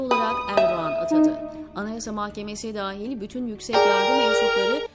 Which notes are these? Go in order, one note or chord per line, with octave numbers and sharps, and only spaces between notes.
B4 D#6
E5
D#4
G#4 A#4 D5 G5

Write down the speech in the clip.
olarak Erdoğan atadı. Anayasa Mahkemesi dahil bütün yüksek yargı mensupları